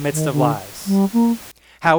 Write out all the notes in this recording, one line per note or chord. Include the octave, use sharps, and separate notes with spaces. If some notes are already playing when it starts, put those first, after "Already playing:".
D#3
D3
G3
A#3